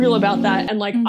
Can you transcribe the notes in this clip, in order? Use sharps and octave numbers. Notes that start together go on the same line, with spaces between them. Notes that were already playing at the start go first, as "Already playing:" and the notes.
Already playing: F3 A#3 C#4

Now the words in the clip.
real about that. And like, Mhm.